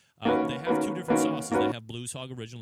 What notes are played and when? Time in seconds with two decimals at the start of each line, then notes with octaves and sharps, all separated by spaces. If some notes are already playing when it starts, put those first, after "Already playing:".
0.25 D#3 A#3 C#4 F#4 B4
0.67 D#3 A#3 C#4 F#4 B4
1.08 D#3 A#3 C#4 F#4 B4
1.51 D#3 A#3 C#4 F#4 B4